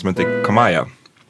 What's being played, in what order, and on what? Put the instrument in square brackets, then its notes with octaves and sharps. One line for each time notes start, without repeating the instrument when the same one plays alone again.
[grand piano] A#2 G#3 B3 E4 [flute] B4
[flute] C#5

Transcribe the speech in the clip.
som heter Kamaya.